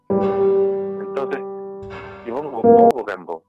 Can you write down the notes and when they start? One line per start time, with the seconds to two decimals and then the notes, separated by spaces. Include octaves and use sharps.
0.10 G3
2.64 A#3